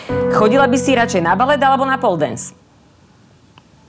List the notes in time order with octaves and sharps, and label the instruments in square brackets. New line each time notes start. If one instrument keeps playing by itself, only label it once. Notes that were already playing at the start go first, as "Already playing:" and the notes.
[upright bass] F#2 C#3 [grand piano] B3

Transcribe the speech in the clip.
Chodila by si radšej na balet alebo na pole dance?